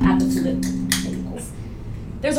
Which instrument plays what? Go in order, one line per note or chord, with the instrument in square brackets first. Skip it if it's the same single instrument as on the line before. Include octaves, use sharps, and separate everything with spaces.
[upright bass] F#3 C4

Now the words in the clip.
at the political tables. There's